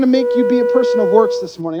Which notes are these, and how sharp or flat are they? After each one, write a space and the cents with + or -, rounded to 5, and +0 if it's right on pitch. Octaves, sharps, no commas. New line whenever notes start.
B4 -25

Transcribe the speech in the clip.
to make you be a person of works this morning.